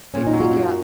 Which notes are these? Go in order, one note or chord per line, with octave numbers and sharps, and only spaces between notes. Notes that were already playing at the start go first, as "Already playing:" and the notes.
A#2 C#4
D#4
F#3
F4
F#2